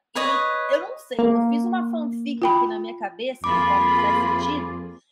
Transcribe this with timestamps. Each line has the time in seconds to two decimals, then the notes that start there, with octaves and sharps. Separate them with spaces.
0.15 B4 C#5 D#5
1.19 A#3
2.42 F4 G5 B5
3.44 F2 A#3 F4 G#4 B5 D6